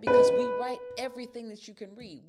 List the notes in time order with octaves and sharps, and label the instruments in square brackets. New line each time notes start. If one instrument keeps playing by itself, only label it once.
[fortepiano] B4